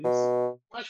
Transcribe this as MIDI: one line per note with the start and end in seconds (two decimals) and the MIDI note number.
0.04 0.48 47